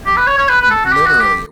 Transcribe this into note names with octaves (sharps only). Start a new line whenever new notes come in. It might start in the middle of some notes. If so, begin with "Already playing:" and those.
G4
B4
C#5
C#5
B4
B4
A4
F#4
G4
F#4
G4